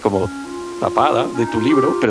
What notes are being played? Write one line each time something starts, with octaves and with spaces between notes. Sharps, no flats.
C#4
F4
F4
C#4
D#4
F4
G4
F4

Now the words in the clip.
como tapada de tu libro, pero